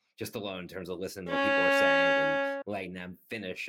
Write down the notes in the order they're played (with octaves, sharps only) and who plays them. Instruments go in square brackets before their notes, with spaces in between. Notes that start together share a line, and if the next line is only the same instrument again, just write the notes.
[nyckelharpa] C#4